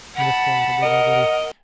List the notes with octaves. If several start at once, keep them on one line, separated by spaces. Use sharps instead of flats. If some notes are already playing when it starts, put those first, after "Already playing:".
F#5 A5 B5
A#4 D#5